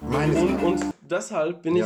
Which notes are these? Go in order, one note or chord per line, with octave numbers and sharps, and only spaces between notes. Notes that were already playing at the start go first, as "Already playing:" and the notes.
Already playing: D2 D3
D3 A4
F4
G3 D4
C4
D4 F4